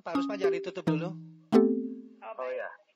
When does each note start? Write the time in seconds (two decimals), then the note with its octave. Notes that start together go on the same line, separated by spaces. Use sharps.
0.15 C#4 D#6
0.44 G4
0.87 E3 D#4
1.52 A3 B3 C4 G4 A4